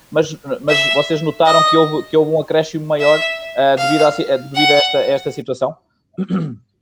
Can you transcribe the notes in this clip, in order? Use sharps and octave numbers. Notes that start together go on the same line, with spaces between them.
E5
D#5
E5
F5
F#5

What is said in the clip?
mas, mas vocês notaram que houve, que houve um acréscimo maior uh, devido, a, devido a esta, a esta situação?